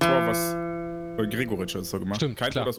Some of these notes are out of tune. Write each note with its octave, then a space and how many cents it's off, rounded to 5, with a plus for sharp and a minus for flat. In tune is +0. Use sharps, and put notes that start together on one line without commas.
E3 +45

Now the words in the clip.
Tor, was äh, Gregoritsch hat es so gemacht. Stimmt, kein klar, Tor, das